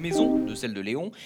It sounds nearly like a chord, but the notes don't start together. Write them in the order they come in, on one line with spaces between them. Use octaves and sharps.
G4 D#4 C4